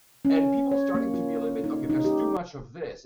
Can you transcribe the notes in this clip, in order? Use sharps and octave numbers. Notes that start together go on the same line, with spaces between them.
C#4
C#5
A#3
F4
D#4
D#4
G4